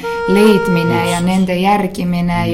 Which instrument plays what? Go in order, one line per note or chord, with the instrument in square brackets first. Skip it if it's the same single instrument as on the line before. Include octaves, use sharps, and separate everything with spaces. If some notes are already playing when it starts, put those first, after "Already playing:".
[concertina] A#4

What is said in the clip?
leidmine just. ja nende järgimine just.